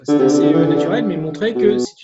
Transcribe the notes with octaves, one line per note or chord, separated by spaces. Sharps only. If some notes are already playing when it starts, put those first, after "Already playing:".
D3
C3
D3
D3
E3
D3
D3
B2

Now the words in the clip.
c'est assez naturel, mais montrer que c'est